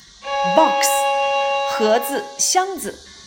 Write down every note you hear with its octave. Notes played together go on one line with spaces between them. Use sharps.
C#5 G#5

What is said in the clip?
box，盒子、箱子；